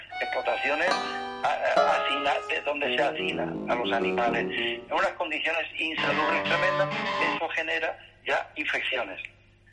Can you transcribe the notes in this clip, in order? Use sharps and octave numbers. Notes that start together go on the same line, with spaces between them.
F#5
G5
B3 G4
G#4 D5 E5 F5
B2
D#3
F#2
E2
G#1
F2
G2
F#2
D1
F#2
A#2
G#2 D3
G2
D3
G#3 A3
G3 C6
D4 G#4